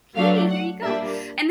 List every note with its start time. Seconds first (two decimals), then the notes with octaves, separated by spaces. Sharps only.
0.15 F#3 A3 D4 F5
0.49 F#5
0.82 A#2 G3 A#3 D4 E5